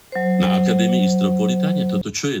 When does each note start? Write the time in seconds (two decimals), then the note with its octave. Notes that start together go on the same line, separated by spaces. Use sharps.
0.12 F#3 C5